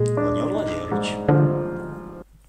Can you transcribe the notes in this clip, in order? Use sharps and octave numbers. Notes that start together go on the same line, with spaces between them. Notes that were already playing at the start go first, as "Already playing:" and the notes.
Already playing: A#2 G#3
D4
D#4
G#2
D3 F3